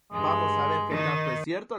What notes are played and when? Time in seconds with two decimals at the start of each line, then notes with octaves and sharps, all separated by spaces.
0.12 G2 G#3
0.90 D#3 D#4